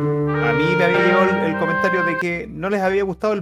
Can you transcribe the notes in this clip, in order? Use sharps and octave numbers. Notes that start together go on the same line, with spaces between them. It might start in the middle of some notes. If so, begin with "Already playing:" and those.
Already playing: D3
G4
A#4
G3
C5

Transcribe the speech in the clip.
A mí me había llegado el, el comentario de que no les había gustado el